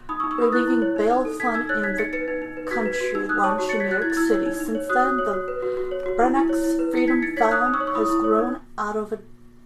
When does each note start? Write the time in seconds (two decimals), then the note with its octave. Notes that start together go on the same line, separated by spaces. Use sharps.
0.09 D#4 B5 D#6
0.20 C#6 E6
0.24 D#4
0.31 C#6 E6
0.38 B4 B5 D#6
0.52 E4 F#6 A6
0.68 E4
0.82 C#5
0.96 D#4
1.11 D#4
1.25 A4
1.40 D#4 G#6 B6
1.54 D#4 E6 G#6
1.69 C#5 F#6 A6
1.83 D#4 G#6 B6
1.98 D#4 A6 C#7
2.13 B4 A6 C#7
2.28 D#4
2.42 D#4
2.57 B4
2.71 F#4 G#6 B6
2.86 B4
2.93 G#6 B6
3.00 F#4
3.15 D#4 E6 G#6
3.29 D#4 D#6 F#6
3.44 C#5 A5 C#6
3.58 F#4
3.69 C#5 A6 C#7
3.80 G#6 B6
3.88 F#4 F#6 A6
4.02 E4 G#6
4.10 A6
4.17 E4 E6 G#6
4.31 C#5
4.46 D#4
4.60 D#4
4.75 C#5
4.89 F#4 D#6 F#6
5.04 F#4
5.18 C#5
5.33 F#4
5.48 B4
5.62 F#4
5.77 F#4
5.91 C#5
6.06 F#4
6.21 E4
6.35 E4
6.49 C#5
6.64 E4
6.79 B4
6.94 E4 C#7
7.07 D#4 G#6 B6
7.22 D#4 A6 C#7
7.36 C#5 G#6 B6
7.51 D#4 D#6 F#6
7.66 D#4
7.74 C#6 E6
7.80 C#5
7.87 C#6
7.95 E4 B5 D#6
8.10 E4
8.24 C#5
8.39 D#4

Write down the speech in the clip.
relieving bail fund in the country, launched in New York City. Since then, the Bronx Freedom Found has grown out of a